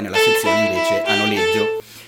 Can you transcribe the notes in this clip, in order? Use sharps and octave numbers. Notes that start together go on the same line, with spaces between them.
A4
E4
E4
G4
A4